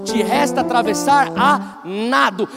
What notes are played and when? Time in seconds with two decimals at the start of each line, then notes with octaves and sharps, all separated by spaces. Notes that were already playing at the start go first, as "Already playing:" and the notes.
Already playing: G3
0.08 A3
0.34 F3 B3
0.60 E4
0.72 F3
0.85 D4
1.10 E3
1.36 G3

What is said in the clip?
te resta atravessar a nado.